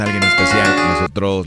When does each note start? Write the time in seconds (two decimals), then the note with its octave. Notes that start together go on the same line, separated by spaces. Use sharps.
0.06 F4
0.22 F5
0.38 C#4
0.50 F#4
0.65 D4
0.77 G#4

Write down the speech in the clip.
a alguien especial, nosotros